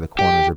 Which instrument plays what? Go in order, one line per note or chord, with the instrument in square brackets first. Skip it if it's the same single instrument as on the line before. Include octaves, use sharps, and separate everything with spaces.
[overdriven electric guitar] G4